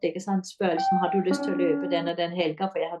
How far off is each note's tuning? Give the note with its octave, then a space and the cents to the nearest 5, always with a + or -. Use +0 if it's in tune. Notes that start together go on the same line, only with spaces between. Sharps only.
G5 -15
C#4 +45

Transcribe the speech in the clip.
ikke sant? Spør liksom, har du lyst til å løpe den og den helga, for jeg har